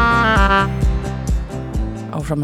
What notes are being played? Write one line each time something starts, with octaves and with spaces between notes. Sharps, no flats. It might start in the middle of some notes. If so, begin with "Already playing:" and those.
Already playing: A#3
A3
G3
G3